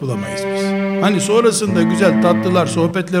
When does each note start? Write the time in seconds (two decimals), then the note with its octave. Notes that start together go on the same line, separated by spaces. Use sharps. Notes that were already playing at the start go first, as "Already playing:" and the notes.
0.11 G3
1.67 A2